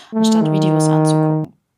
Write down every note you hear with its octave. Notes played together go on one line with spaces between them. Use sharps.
A3
D#3